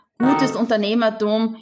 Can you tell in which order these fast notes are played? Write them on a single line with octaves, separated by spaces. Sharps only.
F#4 D#3 D#4 A4